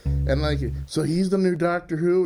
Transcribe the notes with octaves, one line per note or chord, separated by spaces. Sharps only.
C#2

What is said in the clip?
And like, so he's the new Doctor Who?